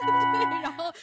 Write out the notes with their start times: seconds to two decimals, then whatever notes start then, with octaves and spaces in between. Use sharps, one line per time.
0.01 A#2 C#4 F#5 B5